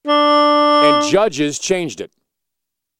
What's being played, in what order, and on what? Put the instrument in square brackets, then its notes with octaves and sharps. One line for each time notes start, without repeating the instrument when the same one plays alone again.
[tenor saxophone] D4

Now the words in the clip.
And judges changed it.